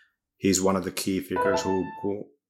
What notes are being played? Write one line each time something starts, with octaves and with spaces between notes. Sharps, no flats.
B4
E5
A5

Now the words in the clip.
he's one of the key figures who, who